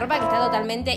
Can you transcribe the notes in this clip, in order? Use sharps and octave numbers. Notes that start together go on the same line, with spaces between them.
A#2 F3 C4 E4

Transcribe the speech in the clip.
ropa que está totalmente